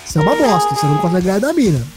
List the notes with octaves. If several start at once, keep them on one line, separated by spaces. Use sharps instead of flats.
A#4
G#4
G#4